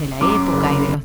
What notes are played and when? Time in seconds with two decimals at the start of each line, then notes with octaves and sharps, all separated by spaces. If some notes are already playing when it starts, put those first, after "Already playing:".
0.21 F#2 D6
0.52 F#1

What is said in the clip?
de la época y de los